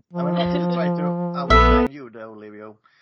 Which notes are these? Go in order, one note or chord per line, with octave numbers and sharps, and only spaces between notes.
F3
A#1 B3 A4 E5